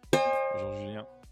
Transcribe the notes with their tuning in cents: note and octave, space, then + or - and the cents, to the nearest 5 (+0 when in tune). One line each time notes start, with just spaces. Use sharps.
C5 +35 D#5 -30 G#5 -40